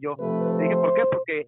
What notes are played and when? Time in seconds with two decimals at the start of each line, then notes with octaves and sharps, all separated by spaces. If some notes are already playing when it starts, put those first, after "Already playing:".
0.18 C3 F3 A3 B4
0.60 C5